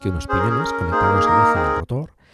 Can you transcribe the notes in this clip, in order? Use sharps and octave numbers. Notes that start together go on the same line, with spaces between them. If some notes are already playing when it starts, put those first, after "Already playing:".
Already playing: C#4
C#4 G#4 C5
A#4
G#4
A#4
A#3 D#4 G#4 C5
A#4
G#4
A#4
C4 D#4 G#4